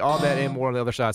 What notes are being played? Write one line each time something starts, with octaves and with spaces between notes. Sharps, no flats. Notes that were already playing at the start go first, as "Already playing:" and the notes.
D#3 F3 C#4 D4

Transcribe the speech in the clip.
All that and more on the other side.